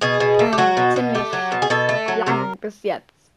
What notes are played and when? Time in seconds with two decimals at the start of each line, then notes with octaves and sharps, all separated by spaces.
0.01 B2 G#4
0.20 B2
0.39 A3
0.53 G4
0.58 F#3 F#4
0.77 B2
0.96 B2
1.15 A3 G4
1.33 F#3
1.52 B2
1.62 G#4
1.70 B2 A4
1.89 A3
2.08 F#3
2.26 C3 A#4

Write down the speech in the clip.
ähm, ziemlich lang bis jetzt.